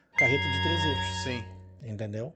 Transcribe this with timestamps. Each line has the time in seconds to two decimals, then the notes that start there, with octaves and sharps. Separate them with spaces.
0.18 F#2 A#5 G#6 C7